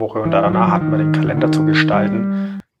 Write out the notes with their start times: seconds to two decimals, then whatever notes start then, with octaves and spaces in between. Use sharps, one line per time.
0.25 E3
0.46 F3
0.53 F#3
0.67 F3
0.81 D#3
1.27 D3
1.37 D#3
1.93 G3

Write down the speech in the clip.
Woche und da danach hat man den Kalender zu gestalten,